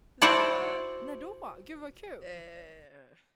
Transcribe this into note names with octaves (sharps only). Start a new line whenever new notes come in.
E4 F#4 C5 D5 F#5 A5